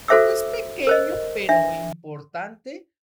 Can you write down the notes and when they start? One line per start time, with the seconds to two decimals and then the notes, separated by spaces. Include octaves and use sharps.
0.08 F#4 A4 C5 E5 D6 E6
0.87 A#4 C5 D#5
1.49 D4 E5